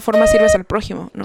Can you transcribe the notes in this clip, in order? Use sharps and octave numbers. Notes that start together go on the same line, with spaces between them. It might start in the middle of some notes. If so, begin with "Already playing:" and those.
D#5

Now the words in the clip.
forma sirves al prójimo, ¿no?